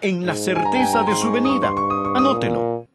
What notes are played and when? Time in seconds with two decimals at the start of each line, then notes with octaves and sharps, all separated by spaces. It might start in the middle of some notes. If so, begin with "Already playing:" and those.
0.24 G#2
0.55 G#5
0.65 G2 A#5
0.75 G5
0.79 G#5
0.93 A#5
1.07 G#2 C6
1.22 C#6
1.45 D#6
1.49 G2 C#6
1.63 C6
1.77 C#6
1.90 D#6
2.05 C#6
2.19 D#6
2.32 A#2